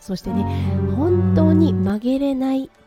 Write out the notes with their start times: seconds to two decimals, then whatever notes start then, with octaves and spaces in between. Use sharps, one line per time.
0.24 F#2 C#3 A#3
0.63 G3
0.99 G2 F#3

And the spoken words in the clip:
そしてね本当に曲げれないっ